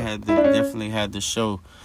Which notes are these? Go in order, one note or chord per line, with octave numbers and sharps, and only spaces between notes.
E4
D4
C#4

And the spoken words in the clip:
had to definitely had to show